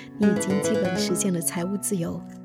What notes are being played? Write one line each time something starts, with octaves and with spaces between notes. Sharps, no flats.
G#3
E3
D3
E3
E3
F#3
G#3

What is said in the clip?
你已经基本实现了财务自由。